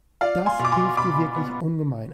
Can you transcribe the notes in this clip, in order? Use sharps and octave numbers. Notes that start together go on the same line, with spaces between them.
F4 D5 F5
G#5 C6
B2
D6
G#5 C6
B2 B5 D6
B3